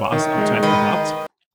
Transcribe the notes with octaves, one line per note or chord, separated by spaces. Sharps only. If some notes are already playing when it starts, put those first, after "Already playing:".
Already playing: C#5 E5
D#3
G#3 D#4
D#3 B4 D#5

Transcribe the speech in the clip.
war es am zweiten Platz.